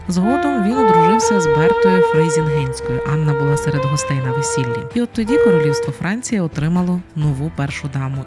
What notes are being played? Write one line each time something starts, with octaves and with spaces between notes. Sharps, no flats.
F4
A4
A#4
A#4
A#4
C5
A#4
A#4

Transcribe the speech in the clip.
Згодом він одружився з Бертою Фрейзінгенською. Анна була серед гостей на весіллі. І от тоді королівство Франції отримало нову першу даму.